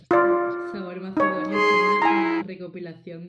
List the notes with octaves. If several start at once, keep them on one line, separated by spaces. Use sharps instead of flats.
F4 D5
D#4 C#5
G#4 C6
E4 G#5 A#5